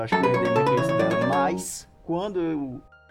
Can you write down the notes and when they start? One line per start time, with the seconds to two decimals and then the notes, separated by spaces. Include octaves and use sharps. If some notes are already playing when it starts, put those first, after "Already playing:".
0.12 F#2 A4
0.23 B4
0.34 F#2 C#5
0.45 C#5
0.56 C#3 A4
0.66 B4
0.77 E3 C#5
0.89 C#5
0.99 F#2 D5
1.11 C#5
1.21 F#2 D5
1.33 C#5